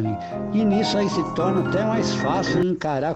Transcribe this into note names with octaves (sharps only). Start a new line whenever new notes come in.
F2 F5
C3 F3 G#3 D#5
F2 F5
F#5
C3 F3 G#3 A#5
C6
F2 C#6
C3 F3 G#3 D#6
F2 F6
C3 F3 G#3
C#2 A#6
C3 D#3 F#3 A#6